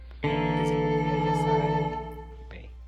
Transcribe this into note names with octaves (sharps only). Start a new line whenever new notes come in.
D3 E3 A#3 A4